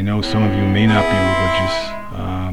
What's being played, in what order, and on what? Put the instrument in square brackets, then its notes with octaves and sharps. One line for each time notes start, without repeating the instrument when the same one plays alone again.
[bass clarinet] A2 [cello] B3
[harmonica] E4 [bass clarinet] G#4
[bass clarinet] C4
G#3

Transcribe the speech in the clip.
know some of you may not be religious, uh,